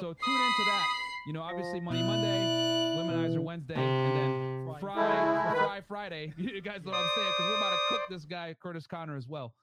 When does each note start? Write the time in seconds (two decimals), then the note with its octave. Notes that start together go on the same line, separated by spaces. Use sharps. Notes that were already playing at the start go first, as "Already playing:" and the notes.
0.22 B5 D#6 C7
1.49 F3 A#6
1.90 B2 E4 D5 F#6
3.10 B2 E3
3.75 C3
4.96 G#3 A3 E4
5.53 D#3 B4
6.92 C5 D5 D#6